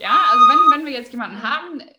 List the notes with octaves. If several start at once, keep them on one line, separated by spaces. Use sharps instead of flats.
D#6